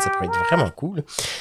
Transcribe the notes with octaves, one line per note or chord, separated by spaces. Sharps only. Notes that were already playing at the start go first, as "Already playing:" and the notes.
Already playing: G4
A#4